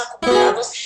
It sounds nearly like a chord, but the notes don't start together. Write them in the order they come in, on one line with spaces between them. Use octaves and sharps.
E4 B3 F#4 G#4